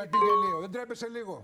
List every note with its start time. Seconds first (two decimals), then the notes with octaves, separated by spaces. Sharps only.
0.13 C6
0.21 G#4
0.29 C#6